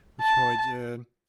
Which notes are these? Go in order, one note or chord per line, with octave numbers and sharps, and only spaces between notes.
A5